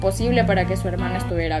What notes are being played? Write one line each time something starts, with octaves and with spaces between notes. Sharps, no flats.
A#2 F3 A#3
A#3
A#2 F#3 B3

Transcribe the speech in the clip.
posible para que su hermana estuviera